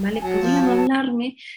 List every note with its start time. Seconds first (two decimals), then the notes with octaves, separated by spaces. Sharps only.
0.14 G#5
0.22 F#3 A5
0.41 F3
0.61 F#3